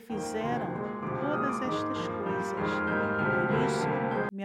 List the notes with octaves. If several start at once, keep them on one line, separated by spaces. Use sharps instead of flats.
F2 D#3 A#3 G5
D2 C3 D#3 C6
A#2 G#3
D2 C3 F3 D6
F6
A#2 G#3 D#6
D6
G#2 D#3 G#3 D6
G2 F3 A#3
A#2 G3 A#3 G6
F2 D#3 G#3 F6
F6
G#2 G3 A#3 G6
F6
D2 C3 F3 G#3 F6
D2 D3 G3 A#3
D2 C3 G3 A#3
F3 G#3 G6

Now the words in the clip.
fizeram todas estas coisas, por isso me